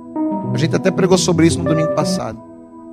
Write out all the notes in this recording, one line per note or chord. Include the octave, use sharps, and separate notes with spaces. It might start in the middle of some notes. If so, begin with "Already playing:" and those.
D#4
G3
B2
B3
E3
D#2
F#2
C3
D5
F#3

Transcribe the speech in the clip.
A gente até pregou sobre isso no domingo passado.